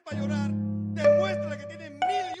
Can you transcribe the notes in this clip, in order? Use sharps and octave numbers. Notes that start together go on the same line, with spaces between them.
G#2 F3
D5
F#5